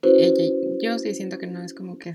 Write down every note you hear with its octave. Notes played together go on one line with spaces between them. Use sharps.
C#4 E4 F#4 B4 C5